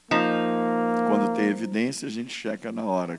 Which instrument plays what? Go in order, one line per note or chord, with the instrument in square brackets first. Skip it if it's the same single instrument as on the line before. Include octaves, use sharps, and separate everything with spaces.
[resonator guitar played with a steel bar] F3 D#4 [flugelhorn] A#3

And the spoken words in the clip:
Quando tem evidência, a gente checa na hora.